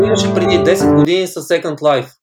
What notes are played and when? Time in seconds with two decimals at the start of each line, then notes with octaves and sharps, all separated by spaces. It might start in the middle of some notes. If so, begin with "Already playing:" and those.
Already playing: A2
0.10 G3
0.45 G4
0.80 D3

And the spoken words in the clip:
Имаше преди 10 години с Second Life.